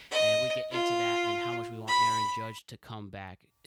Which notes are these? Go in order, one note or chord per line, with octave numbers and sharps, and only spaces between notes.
D#5
F4
B5